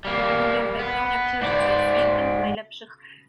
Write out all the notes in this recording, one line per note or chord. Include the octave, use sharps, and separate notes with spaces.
G3 A#3
B3
G#2 D5